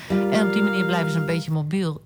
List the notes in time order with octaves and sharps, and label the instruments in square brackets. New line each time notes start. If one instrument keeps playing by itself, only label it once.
[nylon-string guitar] G3 F4 [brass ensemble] A#4 F5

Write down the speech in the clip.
En op die manier blijven ze een beetje mobiel.